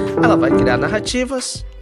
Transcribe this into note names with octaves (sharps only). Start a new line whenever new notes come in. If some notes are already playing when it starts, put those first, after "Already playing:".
Already playing: G3 D4
E3
G3 D4